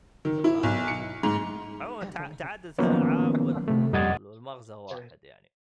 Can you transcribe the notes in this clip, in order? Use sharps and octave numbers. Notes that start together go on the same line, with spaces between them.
D#3
E4
B1
C#7
G#2
D#3 F3 F#3 A#3 B3 C#4
C3 A3
F2 G3 D#5 F#5 G#6 A6